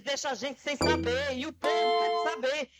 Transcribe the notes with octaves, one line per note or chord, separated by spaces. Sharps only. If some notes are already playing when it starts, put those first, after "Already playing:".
F2 E3 D7
F4 A4 C6